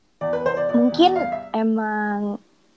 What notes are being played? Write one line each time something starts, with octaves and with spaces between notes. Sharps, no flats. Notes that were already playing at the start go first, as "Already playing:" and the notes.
E2 D5
B4
E2 C5
D5
B2 D5
E2
G2 F5
E5